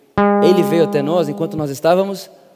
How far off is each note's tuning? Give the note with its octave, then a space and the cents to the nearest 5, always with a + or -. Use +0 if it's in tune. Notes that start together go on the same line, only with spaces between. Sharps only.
G#3 -40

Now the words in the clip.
Ele veio até nós enquanto nós estávamos